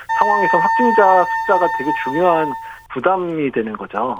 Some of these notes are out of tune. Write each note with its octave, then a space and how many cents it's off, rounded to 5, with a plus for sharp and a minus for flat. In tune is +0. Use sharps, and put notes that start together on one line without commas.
A5 +45